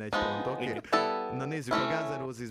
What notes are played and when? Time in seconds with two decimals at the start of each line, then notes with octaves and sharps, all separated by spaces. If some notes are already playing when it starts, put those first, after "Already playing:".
0.13 F3 G#3 B3 D#4
0.93 G3 B3 E4 A4
1.71 E3 A3 C#4 E4